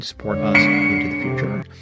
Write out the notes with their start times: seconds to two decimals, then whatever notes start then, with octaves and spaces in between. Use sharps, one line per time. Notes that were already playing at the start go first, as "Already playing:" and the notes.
0.21 D3 G#3 C#5
0.55 C7 C#7
1.19 C3